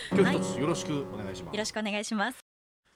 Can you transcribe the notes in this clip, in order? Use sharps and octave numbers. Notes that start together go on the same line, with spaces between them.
D#1 F#2 F#3 G3